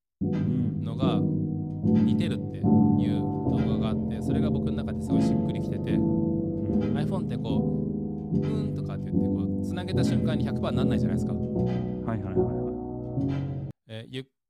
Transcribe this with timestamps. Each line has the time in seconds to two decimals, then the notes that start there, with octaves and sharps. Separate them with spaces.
0.21 G#1 G2 D#3 F#3 B3
1.02 G#1 G2 D#3 F#3 B3
1.83 A1 G2 D3 F#3 A3
2.63 A1 G2 D3 F#3 A3
3.45 F1 D#2 C#3
4.26 F1 D#2 C#3
5.07 G1 F2 C#3 E3 A3
5.88 G1 F2 C#3 E3 A3
6.69 D#2 D#3 G#3 B3
7.49 D#2 D#3 G#3 B3
8.31 G1 F2 D3 G3 B3
9.12 G1 F2 D3 G3 B3
9.92 F1 E2 B2 G#3 C#4
10.74 F1 E2 B2 G#3 C#4
11.55 B1 B2 F#3
12.36 B1 B2 F#3
13.16 F#1 F#2 C#3